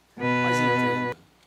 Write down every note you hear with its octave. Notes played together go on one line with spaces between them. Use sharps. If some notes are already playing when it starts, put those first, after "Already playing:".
B2 B4